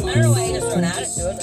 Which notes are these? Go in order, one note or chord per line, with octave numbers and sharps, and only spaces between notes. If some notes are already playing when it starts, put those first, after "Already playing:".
F#4
A#2
F#4
A#4
F3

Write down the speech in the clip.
I don't know why he just thrown attitude.